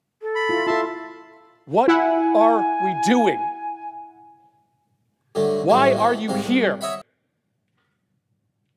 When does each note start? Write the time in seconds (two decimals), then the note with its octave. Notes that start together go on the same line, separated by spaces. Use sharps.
0.22 A4
0.35 B5
0.49 E4 F4
0.67 F4 A4 E5 A5 C6
1.88 E4 F#5 G#5
5.35 G2 D3 F#3 A3
5.69 A2 E3 F#3 G3 A3
5.95 B2 E3 C4
6.28 C2 G#2 C4 F5
6.46 C2
6.81 C#5 D#5 E5 F#5 B5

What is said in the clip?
What are we doing? Why are you here?